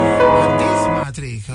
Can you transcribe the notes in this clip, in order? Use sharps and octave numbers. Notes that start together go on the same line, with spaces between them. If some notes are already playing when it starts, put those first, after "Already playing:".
Already playing: G#2 E3 G#3 B3 C#5
B4